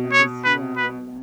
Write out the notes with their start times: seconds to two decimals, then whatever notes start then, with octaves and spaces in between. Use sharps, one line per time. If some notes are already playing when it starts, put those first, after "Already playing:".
Already playing: B2
0.12 C#5
0.44 B4
0.77 B4